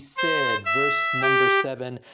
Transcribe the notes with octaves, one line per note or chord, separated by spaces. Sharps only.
C5
E5
G4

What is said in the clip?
said, verse number seven.